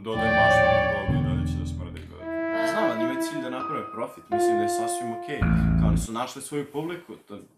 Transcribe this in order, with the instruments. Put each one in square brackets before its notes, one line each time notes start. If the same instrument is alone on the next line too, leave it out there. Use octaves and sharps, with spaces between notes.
[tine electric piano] A#1 D#2 A2 [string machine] C#5 [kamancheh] D5 [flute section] G5
[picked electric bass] E1 B2 D3
[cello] E4
[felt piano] D#6
F4
[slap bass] A1 E2